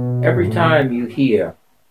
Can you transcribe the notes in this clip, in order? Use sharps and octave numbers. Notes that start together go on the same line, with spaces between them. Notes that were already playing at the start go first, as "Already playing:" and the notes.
Already playing: B2
G2
A2
B2